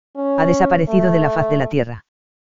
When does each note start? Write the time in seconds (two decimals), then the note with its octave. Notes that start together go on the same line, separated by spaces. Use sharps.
0.16 C#4
0.88 A3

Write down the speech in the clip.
Ha desaparecido de la faz de la tierra.